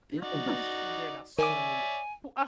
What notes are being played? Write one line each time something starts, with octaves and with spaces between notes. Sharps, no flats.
D#4 F#4 D5
D#3 C#5 D5 E5 G#5 D6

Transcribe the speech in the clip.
tem muito poder da Sony ali. Tipo, a